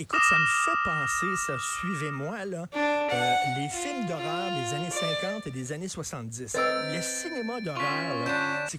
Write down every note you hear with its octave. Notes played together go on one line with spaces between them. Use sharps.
D6 D#6 F6 A#6 E7
D4
F#5
F4
F4
D5
C4 B4 D#5 A#5 E6 A6 D7
C#4 F4 C#6 B6
D3 D4 G6 E7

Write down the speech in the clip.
Écoute, ça me fait penser, ça, suivez-moi, là, euh, les films d'horreur des années 50 et des années 70. Le cinéma d'horreur, là, c'est